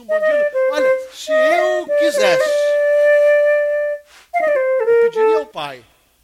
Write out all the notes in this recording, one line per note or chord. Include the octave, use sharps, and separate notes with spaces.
D#5
D#5
D5
C5
C5
D#5
F5
D#5
D5
D5
C5
D#5
D5
F5
D#5
D5
C5
A4
A#4
A4